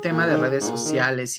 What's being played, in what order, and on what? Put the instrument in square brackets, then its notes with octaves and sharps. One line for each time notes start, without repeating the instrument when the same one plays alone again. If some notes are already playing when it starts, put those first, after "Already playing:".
Already playing: [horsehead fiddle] G#4
[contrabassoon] A#2
D#3
G#2
A#2
D#3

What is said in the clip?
tema de redes sociales